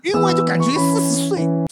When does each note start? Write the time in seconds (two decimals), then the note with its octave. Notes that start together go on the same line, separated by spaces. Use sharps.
0.14 E3 B3 E6
0.29 E6
0.60 C#6
0.76 E3 C#4 B5
1.37 E3 C#4